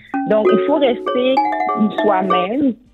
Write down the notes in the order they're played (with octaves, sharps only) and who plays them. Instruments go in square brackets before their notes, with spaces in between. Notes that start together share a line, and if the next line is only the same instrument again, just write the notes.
[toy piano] C#4
F#4 A4 C#5
D#4
G#4 C#5
D#4 G#5
F#5
E5
F#5
G#4 C#5
D#4 E5
G#4 C#5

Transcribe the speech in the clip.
Donc, il faut rester soi-même,